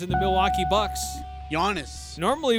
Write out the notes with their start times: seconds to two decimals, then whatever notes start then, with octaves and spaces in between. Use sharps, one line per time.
0.10 C#2 F#5